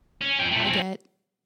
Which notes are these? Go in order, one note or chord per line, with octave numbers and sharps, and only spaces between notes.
C#4
F2 G5
A#2 A3
C4 C#4